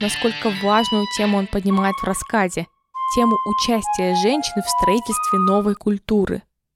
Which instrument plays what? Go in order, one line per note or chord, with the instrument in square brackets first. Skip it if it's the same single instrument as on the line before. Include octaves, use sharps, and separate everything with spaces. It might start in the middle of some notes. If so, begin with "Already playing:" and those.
[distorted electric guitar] D3
B5
A3
[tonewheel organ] C#6
[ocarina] C6
G#5
G#5
F5
B5
D#6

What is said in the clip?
насколько важную тему он поднимает в рассказе. Тему участия женщины в строительстве новой культуры.